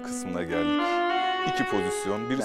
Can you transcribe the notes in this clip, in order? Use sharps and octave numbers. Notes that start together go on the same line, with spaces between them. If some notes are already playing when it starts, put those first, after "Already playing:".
Already playing: B3
D4
F4
F#4
F#4
G#4